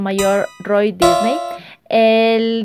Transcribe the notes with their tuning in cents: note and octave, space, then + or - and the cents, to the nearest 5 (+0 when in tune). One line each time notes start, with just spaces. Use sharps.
B5 +0 D#6 +0
F4 -10 C#5 +45 E5 +0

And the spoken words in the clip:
mayor Roy Disney el